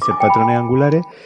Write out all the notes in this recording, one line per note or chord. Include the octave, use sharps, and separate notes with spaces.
D6
G#5
G5
B5